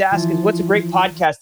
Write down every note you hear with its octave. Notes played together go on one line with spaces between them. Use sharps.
E3 F3